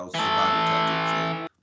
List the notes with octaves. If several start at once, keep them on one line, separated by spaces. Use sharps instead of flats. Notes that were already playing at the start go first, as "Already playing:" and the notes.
E3 A4